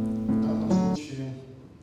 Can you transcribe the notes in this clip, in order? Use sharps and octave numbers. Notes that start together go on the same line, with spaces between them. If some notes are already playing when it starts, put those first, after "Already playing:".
Already playing: A2 B3
A2
F#3